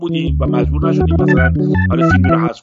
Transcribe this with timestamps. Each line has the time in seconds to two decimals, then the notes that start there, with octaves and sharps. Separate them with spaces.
0.09 E3
0.27 D2
0.46 D3 F#3
0.63 D2
0.82 D3 F#3
1.00 E2 F#4
1.11 E4
1.19 D3 F#3 F#4
1.28 A5
1.37 E2 F#5
1.55 D3 F#3
1.74 F#2 A5
1.93 E3
2.01 E5
2.10 F#2 F#5
2.24 F#5
2.29 E3 E5